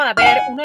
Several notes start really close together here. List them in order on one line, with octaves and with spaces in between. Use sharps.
F6 F#5 G#5